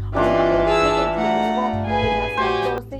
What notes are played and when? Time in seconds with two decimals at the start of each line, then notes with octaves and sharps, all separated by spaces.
0.14 E3 G3 C#4 D4 F4 D5 D#5
0.66 G#4 A5 E6
1.17 A3 F#5 A#5
1.86 A3 G#4 B4 G#5
2.37 A3 F#4 G4 C5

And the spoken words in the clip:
Una mujer que luego en las 14